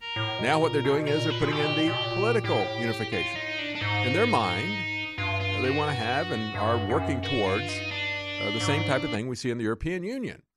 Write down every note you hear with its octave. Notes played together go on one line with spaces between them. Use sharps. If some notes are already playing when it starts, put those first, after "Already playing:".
Already playing: A#4
A2
B2
A#2
B2
A#2 A#4
B4
A#2
B2
A#2 G4
B2
A#2
B2
A#2
B2
A#2
A2 G4
F4
D#4
D4
D4
G#2 D#4
G2 F4
F4
F#4
G2
F#2
G2 F#4
F4
D#4
D4
G#2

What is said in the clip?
Now, what they're doing is they're putting in the political unification. In their mind, you know, they want to have and are working towards uh, the same type of thing we see in the European Union.